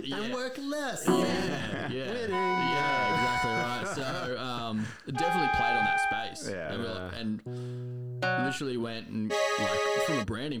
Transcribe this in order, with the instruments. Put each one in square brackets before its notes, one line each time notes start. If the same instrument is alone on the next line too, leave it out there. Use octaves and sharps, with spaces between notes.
[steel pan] F3 F#3 B3 E4 F#4
[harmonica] F#5 B5
[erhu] G#4 [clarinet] G5
[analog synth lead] B2
[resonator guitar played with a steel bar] F#3
[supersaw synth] G#4 C#5 D#5 B6